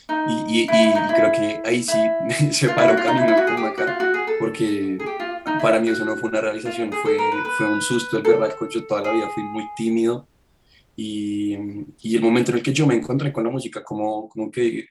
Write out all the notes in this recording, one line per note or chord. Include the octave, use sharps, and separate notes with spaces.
D#4
E4
E4
D#4
E4
E4
F4
E4
F#4
F4
D#4
E4
E4
F#4
G#4
G4
F#4
F4
F#4
G#4
A4
G#4
G4
F4
D#4
E4
F#4
F4
G#4
A4
A#4
B4
B4
A4
G#4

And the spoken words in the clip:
y, y, y creo que ahí sí me separó caminos con Maca, porque para mí eso no fue una realización, fue, fue un susto, el verdad, yo toda la vida fui muy tímido, y, y, el momento en el que yo me encontré con la música, como, como que